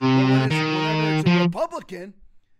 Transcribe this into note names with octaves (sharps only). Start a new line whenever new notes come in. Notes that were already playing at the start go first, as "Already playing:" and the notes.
Already playing: C3
D#3
F3